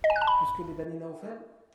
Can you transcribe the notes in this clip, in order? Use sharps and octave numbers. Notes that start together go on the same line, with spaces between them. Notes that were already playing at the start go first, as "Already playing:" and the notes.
D#5
G#5
F#6
A5
B5